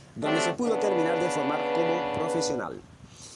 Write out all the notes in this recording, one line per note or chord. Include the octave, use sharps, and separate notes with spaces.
F#3 A3 C4 D4 G4
C#3 B3 D4 B4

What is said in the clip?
donde se pudo terminar de formar como profesional.